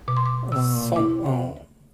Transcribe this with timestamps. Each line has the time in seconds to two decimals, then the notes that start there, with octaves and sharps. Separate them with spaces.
0.08 B2 D6
0.17 C6
0.26 D6
0.51 B2 E6
0.96 E4 D6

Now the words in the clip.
うん。損うん。